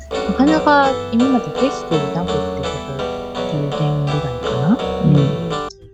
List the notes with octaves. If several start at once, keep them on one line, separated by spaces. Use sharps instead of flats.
A1 A2 G3 D4 F#4
B1 B2 F#3 C4 G4
E3 B3 E4 A4
C2 B2 G3 D4 G4
E2 D3 G3 D4 F#4
F#2 F#3 A3 E4 A4
F#2 F#3 A3 D4
E3 B3 E4 A4 D5
E2 B2 G3
E2 B2 F#3 B3
D2 D3 F#3
E3 B3 E4 G4
E2 D3 F#3 A3
C2 B2 F#3
B1 B2 A3
D3 G3 D4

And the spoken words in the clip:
なかなか今までできていなくって、ここ 10年ぐらいかな。うん、うん。